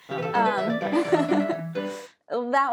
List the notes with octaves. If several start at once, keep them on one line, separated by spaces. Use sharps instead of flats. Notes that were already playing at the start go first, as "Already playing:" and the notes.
E3 G4
B4
A4
G3 B3 E4 A4
B4
E3 E5
D5
G3 B3 E4 D5
D5
E3 D5
E5
G3 D4 D5
E5
E3
G3 D4 B4